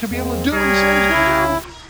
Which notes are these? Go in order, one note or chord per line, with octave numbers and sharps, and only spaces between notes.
E2 G#3 A#3 C4
C2 G3 G#4 A#4 C#5
C#3 E4